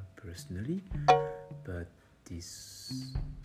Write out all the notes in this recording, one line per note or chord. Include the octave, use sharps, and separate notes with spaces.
A#4 C#5 F#5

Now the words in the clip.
personally, but this